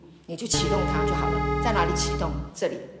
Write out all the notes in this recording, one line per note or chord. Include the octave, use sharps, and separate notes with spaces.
B1 D3 G#4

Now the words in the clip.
你就启动它就好了。在哪里启动？这里，